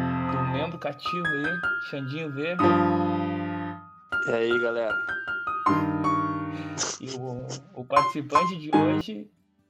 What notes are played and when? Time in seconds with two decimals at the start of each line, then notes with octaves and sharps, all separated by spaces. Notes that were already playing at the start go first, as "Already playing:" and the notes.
Already playing: F2 C3 F3
0.29 D#6
1.06 D#6
1.25 G#6
1.44 G6
1.63 F6
2.59 G2 F3 D#6
4.12 F6
4.51 F6
4.90 F6
5.09 G6
5.28 F6
5.47 D#6
5.66 G2 D#3 C6
6.04 C#6
7.96 C6
8.35 C6
8.73 G#2 D#3 G#5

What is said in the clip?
do membro cativo aí, Xandinho Weber. E aí, galera? E o, o participante de hoje